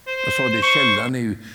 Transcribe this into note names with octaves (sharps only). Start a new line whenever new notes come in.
C5
C5 C#6